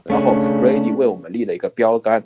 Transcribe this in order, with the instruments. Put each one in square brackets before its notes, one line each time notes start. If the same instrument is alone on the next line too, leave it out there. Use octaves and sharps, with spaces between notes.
[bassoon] C#3 [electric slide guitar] A3 C#4 D4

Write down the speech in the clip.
然后 Brady 为我们立了一个标杆。